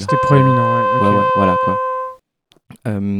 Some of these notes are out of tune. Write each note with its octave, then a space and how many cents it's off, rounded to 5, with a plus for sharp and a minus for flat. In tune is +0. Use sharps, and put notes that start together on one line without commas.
C5 -20